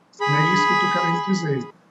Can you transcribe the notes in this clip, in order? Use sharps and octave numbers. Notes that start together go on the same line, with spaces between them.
G#4 B5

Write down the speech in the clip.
Não é isso que eu estou querendo dizer.